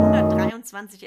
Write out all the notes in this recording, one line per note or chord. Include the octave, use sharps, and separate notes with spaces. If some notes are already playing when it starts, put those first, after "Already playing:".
Already playing: F#2 D#3 A3 D#5